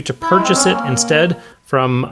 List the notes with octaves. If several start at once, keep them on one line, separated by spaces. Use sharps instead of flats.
E4
G#3
C4
C#4
A#3